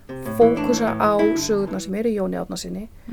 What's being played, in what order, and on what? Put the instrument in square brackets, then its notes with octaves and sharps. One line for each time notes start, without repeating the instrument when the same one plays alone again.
[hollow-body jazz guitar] C3
A2
E3
A2 D4
E3
A2
E3
G2 E4
D3
E2
E3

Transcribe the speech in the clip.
fókusa á sögurnar sem eru í Jóni Átnarsinni